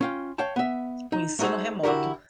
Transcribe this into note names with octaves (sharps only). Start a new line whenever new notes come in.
C#4 F4 G5
C#5 F5 G5 A5
B3 E5
D#4
A3 D#4 F#4 G#4 C5 E5
D3 E4 F#4 G4 A#4